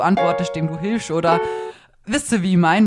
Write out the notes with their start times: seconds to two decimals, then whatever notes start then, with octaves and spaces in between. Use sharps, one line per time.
0.17 A#4 C#5 F5 G#5
1.27 F#4 A4